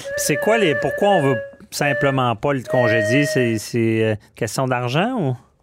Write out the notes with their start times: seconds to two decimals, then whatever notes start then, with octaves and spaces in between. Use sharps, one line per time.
0.05 C#5
0.14 D5
0.24 C#5
0.33 D5
0.42 C#5
0.52 D5
0.62 C#5
0.71 D5
0.81 C#5
0.90 D5
0.99 C#5
1.09 D5
1.19 C#5
1.80 D5
2.67 D#5